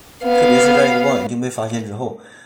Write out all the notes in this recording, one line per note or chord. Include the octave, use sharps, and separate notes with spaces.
B3 F5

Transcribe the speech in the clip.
特别是在这个望远镜被发现之后，